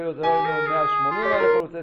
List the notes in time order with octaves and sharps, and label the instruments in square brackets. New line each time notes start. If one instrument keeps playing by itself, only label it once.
[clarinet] G4 [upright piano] G#5
[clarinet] A#4
G#4
F4
[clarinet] G4 [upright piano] C#5
[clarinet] F4
[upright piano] A#4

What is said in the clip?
יוזר עמו מאה שמונים אלף חלוצי